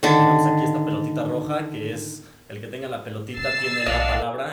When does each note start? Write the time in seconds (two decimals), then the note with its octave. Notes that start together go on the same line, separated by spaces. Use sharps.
0.03 D3 D#3
3.37 C#3 E6 A6 C7
3.86 B1 D4 D#5 F5 F#5